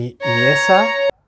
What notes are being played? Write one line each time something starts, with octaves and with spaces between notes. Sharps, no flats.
C#5 A#5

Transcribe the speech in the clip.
Y, esa,